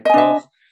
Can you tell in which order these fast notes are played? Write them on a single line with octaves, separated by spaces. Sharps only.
D#5 G#5 D4 E5